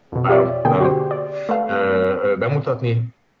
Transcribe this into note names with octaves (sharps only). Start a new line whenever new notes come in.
F2 B2
F4 G4 C#5 D5 E5
B2 D3 A#3 G#4 G5
F#4 G4 C5
D5
A3 B4 F5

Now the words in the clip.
próbálunk bemutatni.